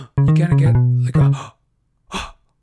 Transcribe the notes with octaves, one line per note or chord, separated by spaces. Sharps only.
C#3
D#3
C#3
A#2
B2
D#3
C#3